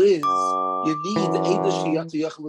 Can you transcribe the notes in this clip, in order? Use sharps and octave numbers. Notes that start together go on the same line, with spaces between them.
F#2 D6
F#2 E3